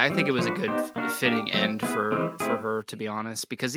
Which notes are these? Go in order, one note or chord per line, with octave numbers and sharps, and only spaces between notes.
E3 G3 C4
F3 A3 D4 F#4 B4
B3 D#4 G4 C5
A#3 D4 F#4 A#4
A#3 D4 G4
F#3 A3 C4
B3 E4 G#4 B4
E3 G#3 C4
A3 C4 E4 G#4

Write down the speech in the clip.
i think it was a good fitting end for for her to be honest because